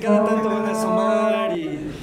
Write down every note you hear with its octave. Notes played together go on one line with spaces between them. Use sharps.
G#3
A3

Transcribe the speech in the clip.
Cada tanto van a asomar y,